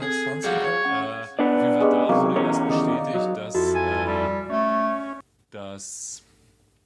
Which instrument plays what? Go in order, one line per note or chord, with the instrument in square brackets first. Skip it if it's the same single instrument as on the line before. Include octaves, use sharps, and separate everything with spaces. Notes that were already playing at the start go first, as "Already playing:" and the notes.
[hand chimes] C4 A4 [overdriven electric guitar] G#4
[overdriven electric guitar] G3 F#4 [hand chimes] G#4 F5
[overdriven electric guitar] C#5
[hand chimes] C#4 F#5
[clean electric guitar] B3 D4 D5
[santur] G#3 C#4 G4
[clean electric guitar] C3 F#3 [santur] A#3 C#5
[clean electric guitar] E2 C#4 C#5 [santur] A#4
[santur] D#4 D5
[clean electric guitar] F#3 [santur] D#4
[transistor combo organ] F2 E4 A4 [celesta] F#4
[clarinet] G#5
G3
[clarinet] A3 [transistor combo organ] C#4